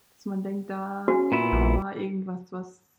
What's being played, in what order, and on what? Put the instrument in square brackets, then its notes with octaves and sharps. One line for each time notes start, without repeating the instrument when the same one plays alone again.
[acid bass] C#4 [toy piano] F#4
[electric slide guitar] A#2 B3 E4
[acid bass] A#1